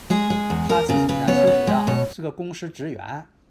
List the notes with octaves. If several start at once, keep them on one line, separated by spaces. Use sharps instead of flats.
G#3 G#4
G#3
E2
E2 A#4
C#3 A#4
C#3 B4
B3 C#5
B3
G#3
B2 C#5